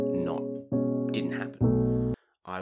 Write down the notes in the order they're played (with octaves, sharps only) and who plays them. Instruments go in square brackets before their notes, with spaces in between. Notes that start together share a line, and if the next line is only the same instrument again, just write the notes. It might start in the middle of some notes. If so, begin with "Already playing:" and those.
Already playing: [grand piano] B2 G#3 C#4 G#4 C#5
B2 G#3 C#4 G#4 C#5
B1 B2 A3